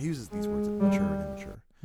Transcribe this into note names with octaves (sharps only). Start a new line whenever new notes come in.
G#3
G3